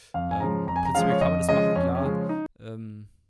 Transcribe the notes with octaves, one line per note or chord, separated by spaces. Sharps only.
F2 F5
G#5
C#3 F3 G#3 A#5
F2 A#5
G#5
A#5
C#3 F3 G#3 F5
C#5
F2 D#5
C#3 F3 G#3 D#5
F2 C#4
C#4
C#3 F3 G#3
D#4